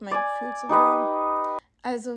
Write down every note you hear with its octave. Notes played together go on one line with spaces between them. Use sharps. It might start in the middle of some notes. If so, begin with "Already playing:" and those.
D5 G#5
D#4 G4 B4 D#5